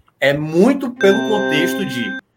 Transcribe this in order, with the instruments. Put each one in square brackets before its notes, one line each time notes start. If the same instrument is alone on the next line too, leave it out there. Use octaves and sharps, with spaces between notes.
[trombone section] C3 [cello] C4 [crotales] G6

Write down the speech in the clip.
é muito pelo contexto de,